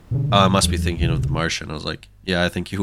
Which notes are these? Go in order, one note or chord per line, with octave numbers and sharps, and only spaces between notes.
B2 D3
A#2 F3
E2 F#3
D#1 B1 C#3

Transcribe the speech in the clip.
"Oh, I must be thinking of The Martian." I was like, "Yeah, I think you